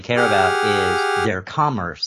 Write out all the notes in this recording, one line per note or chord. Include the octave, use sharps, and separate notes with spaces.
G4 G#4 F#5 F6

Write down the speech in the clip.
care about is their commerce.